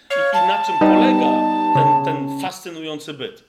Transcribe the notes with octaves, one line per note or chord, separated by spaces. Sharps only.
C#5 F5
A5
G3 B3 D#4
C#3